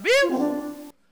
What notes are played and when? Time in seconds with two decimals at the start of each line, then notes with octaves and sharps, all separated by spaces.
0.22 F4
0.30 C4
0.39 D4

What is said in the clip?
vivo.